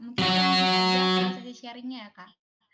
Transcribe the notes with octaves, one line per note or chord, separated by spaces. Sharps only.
F#3 F#4